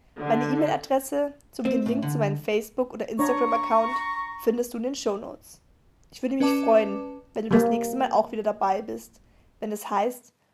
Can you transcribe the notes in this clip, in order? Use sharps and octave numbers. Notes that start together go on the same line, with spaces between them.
D3
C4
A2
D3
D4 C#5 A#5 C#6
C#4 B4 D5 A5 D6 E7
G3 A#3